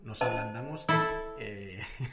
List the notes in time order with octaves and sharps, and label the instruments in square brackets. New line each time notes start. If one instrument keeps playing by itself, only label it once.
[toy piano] C5 D#5 A5
[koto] E4 A4